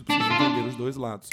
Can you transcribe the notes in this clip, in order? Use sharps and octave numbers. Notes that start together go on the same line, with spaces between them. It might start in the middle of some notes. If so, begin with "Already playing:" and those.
D4
A4
F4
D4